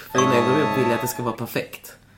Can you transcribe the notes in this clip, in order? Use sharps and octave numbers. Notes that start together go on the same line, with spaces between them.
G#2 C#5 D5 E5 A5 C#6 D#6